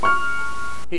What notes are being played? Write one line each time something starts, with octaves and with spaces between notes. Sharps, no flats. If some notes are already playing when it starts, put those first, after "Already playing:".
C#6 F6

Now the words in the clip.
He-